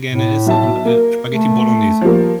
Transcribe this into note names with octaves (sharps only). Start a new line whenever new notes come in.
A2
B1 E5 A5
A#3 A#4
A3
F3 G3 A#3